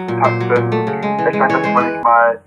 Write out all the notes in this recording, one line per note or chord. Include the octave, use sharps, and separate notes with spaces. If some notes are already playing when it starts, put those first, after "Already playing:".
Already playing: F#3
A#2
A#2 C5
F#3
A#2
A3
C#3
G#3
E3
G#3
E3 C#5
G#3 C5
E3 B4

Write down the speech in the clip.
Kontakt bin, erscheint das manchmal,